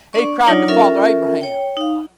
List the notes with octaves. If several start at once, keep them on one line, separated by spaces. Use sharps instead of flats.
D4 D5 C#6
F#3 D4 D#4 F4 C#5 D5
C#4 F4 A4 A#4 E5
C#5 G5
D#4 F5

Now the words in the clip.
He cried to Father Abraham.